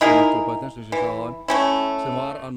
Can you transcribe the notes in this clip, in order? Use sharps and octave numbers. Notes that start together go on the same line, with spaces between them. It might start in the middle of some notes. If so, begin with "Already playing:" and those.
D#4 E4 G#4 A#4
E3
A3 C#4 E4